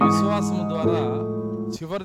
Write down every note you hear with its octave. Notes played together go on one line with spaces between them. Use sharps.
G#2 E3 G#3 C#6 D#6
A2 F3 A3